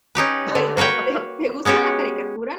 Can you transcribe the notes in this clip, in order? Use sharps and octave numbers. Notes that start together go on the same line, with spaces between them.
C#4 D#4 G4 B4
D3
A#3 F#4 B4 C#5 G5
G#3 B3 C#4 F#4 G4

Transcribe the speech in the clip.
¿Pero te, gusta la caricatura?